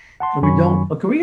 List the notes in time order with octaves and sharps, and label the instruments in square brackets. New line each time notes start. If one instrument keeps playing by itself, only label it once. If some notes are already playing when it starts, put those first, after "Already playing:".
[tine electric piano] F#5 A5 C6
F#2 D#3 F#3 G#5 B5 C#6